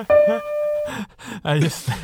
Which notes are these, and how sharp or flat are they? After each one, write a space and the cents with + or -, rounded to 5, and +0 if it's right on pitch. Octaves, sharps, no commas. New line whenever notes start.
D5 +20